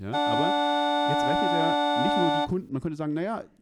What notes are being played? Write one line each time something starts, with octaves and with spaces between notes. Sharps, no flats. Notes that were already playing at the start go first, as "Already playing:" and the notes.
D4 F#5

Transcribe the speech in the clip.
Ja? Aber jetzt rechnet er nicht nur die Kunden, man könnte sagen, naja,